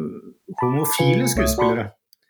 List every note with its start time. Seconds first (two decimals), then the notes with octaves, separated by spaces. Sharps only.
0.58 A5 B5 D6
0.98 C3 F4 B4 G#5 C#7
1.35 C2 A3 C#5 E5 D#6
1.58 F#4 D5 A5 B5 C6 C#7